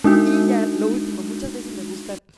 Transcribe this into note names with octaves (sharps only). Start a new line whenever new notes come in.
G#3 D4 D#4 F#4